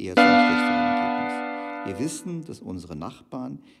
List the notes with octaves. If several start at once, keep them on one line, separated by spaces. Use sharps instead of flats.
B3 D4 F5